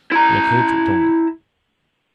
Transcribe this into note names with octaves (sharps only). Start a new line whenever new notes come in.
E4 A#5